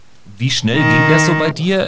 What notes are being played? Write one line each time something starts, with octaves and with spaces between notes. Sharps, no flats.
D#3